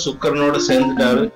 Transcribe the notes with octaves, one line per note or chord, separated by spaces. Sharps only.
D5
D4
F4
C4
A#5
A#3
A3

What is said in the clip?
சுக்கரனோட சேர்ந்துட்டாரு.